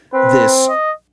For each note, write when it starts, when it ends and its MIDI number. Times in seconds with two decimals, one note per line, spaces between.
0.14 0.69 60
0.14 0.52 71
0.68 0.92 75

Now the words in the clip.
this